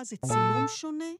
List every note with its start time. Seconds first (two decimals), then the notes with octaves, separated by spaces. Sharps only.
0.23 C3
0.30 A#2 A4